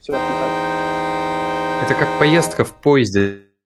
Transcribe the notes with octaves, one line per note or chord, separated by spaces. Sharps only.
E2 D#4 C5 G5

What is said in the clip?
все отметать. Это как поездка в поезде,